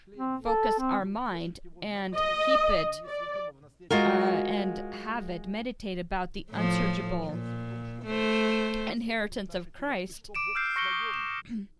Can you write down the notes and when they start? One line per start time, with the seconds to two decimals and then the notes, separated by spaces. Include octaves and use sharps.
0.17 C4
0.43 A4
0.79 C4
2.14 D#5
3.06 D5
3.91 G#3 F4 F#4 A#4
6.51 A2 F3
7.29 A#2
8.06 A3 C5
10.35 D6 D7 E7
10.55 E6 F6 G6 C7
10.76 C#6 A#6 C#7 D7 G7
10.93 D#6
11.14 E7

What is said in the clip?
focus our mind and keep it uh, and have it, meditate about the unsearchable inheritance of Christ.